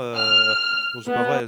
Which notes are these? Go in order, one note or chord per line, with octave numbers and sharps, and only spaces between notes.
F6
B3